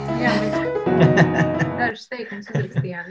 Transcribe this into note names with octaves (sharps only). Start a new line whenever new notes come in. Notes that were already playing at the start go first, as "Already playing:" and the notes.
Already playing: C#2 C#3 G#3
E4
D#4
E4
B4
G#4
F#1 E2 B2 F#3 F#4
E4
D#4
D#4
D#4
E4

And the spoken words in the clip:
Jā, mēs dažus teikumus uzrakstījām.